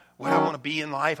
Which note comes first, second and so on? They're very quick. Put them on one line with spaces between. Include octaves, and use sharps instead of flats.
C#4 D#3 F#3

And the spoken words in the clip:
what I want to be in life.